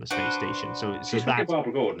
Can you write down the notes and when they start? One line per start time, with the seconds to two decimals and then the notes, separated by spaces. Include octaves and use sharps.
0.10 D4 F#4 B4 C5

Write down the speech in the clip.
the space station, so so She's that Barbara Gordon,